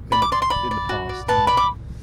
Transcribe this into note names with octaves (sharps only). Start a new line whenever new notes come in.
D5 B5
D6
D5 C6
C6
D5 B5
D5
F#4
D5
B4 A5
D5 B5
D6